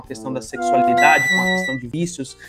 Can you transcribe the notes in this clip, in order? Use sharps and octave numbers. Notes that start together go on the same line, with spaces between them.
A2
B3 F4 F5
B6
F#3